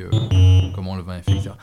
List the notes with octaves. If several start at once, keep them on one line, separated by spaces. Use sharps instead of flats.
A2
F#2
G2